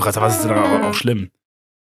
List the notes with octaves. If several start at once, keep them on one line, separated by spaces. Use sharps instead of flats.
F#4
E4
D#4
E4
D#4
C#4
A3
G#3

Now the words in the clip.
sagen, was ist denn auch, auch schlimm?